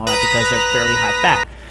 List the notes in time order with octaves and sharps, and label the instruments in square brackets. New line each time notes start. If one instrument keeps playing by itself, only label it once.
[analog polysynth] B4 A#5 D#6 A#6 B6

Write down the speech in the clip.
all that because they're fairly high fat.